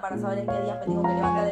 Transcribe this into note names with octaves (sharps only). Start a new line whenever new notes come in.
A#2 G#3
C#5 F5
F2 F3 G#3
F5 A#5
G#5 C#6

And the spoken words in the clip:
para saber en qué días me tengo que levantar a